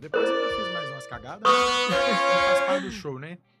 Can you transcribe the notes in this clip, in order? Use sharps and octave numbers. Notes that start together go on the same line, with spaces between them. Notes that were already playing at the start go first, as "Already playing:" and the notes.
E4 A#4 C5 D5
B3 B4 C#6 D#6
C#4 F4 C#5